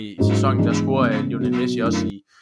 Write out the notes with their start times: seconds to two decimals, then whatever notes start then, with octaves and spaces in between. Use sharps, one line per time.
0.18 G#2 F#3 C#4 E4
0.58 E3 G#3 B3 D4
0.99 C#3 G#3 B3
1.41 B2 F#3 B3 F#4
1.81 F#2 D3 A3 E4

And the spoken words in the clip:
i sæsonen, der scorer uh, Lionel Messi også i,